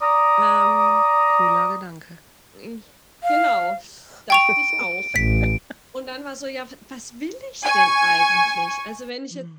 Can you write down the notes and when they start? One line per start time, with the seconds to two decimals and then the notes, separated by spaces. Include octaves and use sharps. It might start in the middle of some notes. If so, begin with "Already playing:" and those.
0.01 D5 A#5 D#6
3.23 F5
4.30 G5 C#6 D7 F7
5.16 A1 B6
7.66 G#5 C#6